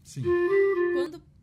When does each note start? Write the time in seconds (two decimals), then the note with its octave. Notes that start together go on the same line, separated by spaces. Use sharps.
0.23 F4
0.48 G4
0.74 F4